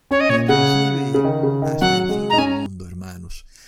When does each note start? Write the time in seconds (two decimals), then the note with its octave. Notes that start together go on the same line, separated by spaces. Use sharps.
0.11 C#4 C#5
0.20 D#5
0.29 A#2 C#5
0.48 C#3 F#5
1.14 C#3
1.24 D#3
1.43 C#3
1.62 D#3
1.81 F#3 F#5
2.09 G#3
2.30 D#4 A#5
2.38 C#4 G#5